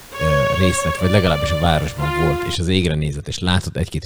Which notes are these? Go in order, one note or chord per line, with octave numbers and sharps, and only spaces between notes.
C#5
D5
F4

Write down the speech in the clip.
ö, részt vett, vagy legalábbis a városban volt, és az égre nézett, és látott egy-két